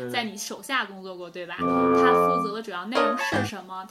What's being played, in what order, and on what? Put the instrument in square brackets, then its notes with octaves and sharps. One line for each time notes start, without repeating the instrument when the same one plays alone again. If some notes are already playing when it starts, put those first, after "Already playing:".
[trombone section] F2 [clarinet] D6
[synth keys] D4 A#4 C#5 [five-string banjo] F4 D#5
[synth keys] C#5 A5 B5
[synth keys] G#2 E3 [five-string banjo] F#4 G4 G5